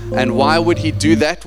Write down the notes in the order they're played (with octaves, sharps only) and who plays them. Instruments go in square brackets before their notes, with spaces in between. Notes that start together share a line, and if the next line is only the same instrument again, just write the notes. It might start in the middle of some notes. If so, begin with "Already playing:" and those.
Already playing: [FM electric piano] A2 F4
A3 C5
C5
A2
G2 D5
A3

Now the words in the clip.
And why would he do that?